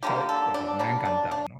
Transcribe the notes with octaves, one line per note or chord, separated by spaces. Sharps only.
D3 G3 A#3 G4
A4
D4
D3 G3 A#3 D4
D4
D4